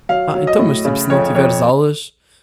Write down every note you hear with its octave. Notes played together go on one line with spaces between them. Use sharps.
F#3 F5
F#3
D#5
A2
C#3
F2 C#5
F2 C#5